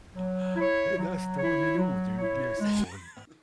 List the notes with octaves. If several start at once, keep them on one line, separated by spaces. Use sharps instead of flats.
F#3
E4 C#5
F#3
E4 C#5
F#3
E4 C#5
G#3